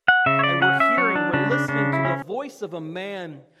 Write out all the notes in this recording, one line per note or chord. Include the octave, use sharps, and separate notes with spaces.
F#5
C#3 E5
C#5
D5
C#4 F#5
E5
F#3 C#5
D4
C#3 D4
D4
C#3 D4
E4
C#4